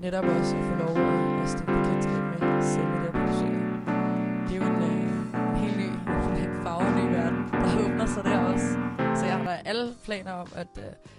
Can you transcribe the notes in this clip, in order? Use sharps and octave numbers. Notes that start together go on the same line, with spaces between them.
D3 G3 C4 F4
D3 G3 C4 F4
D3 G3 C4 F4
D3 G3 C4 F4
B2 F#3 A3 D4
B2 F#3 A3 D4
B2 F#3 A3 D4
B2 F#3 A3 D4
E2 B2 F#3 A#3 D4
E2 B2 F#3 A#3 D4
E2 B2 F#3 A#3 D4
E2 B2 F#3 A#3 D4
C3 E3 A3 C4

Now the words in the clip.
Netop også at få lov at, at stifte bekendtskab med selve det at producere. Det er jo en, øh, en helt ny, en, en farver ny verden, der åbner sig der også. Så jeg har da alle planer om at øh,